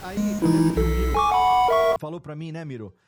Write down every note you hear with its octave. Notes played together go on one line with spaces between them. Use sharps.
G#3
E3 D#4 E4
B1 A4
G#5 C#6 D6
F#5 B5
A#4 E5 C#6